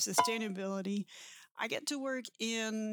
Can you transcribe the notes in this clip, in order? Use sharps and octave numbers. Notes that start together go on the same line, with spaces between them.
F5 B5